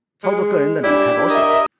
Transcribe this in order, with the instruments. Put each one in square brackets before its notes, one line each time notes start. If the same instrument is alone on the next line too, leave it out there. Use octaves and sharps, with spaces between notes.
[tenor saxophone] G#3
[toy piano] D4 D5 [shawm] E4 [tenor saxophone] G4
[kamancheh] A#4 E5 [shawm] D#5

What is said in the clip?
操作个人的理财保险、